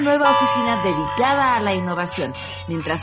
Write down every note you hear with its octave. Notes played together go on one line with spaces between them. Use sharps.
C#5 A5 B5 D6